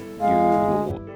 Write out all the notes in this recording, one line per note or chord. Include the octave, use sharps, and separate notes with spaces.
G#3 F5